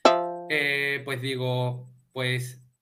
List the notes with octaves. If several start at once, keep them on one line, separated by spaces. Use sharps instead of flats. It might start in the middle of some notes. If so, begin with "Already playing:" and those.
F3 E5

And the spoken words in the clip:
eh, pues digo, pues